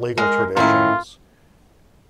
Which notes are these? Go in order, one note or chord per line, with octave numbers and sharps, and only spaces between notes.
G#3 A#4
A2 D#3 C#4 E4 F4 A#5